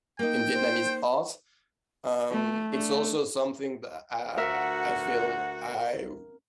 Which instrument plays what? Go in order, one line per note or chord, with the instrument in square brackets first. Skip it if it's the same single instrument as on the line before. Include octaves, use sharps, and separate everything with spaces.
[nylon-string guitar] A#3 D#4 [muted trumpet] G5
[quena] C5
[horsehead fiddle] A3
A3 D4
[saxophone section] D2 F#5 [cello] F#4 [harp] A#4 E5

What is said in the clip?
in Vietnamese art, um, it's also something that I, I feel I